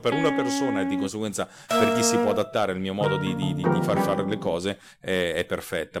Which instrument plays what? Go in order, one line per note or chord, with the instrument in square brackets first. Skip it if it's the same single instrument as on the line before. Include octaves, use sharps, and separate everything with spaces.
[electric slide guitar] C#4
[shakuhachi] A#3 [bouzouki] E5
[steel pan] D3 A#4
A#3
D3
D#3 F3 G#3 B3 G4 A#4
G3 C#4 G4 B4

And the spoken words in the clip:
per una persona e di conseguenza per chi si può adattare al mio modo di, di, di, di far fare le cose è, è perfetta.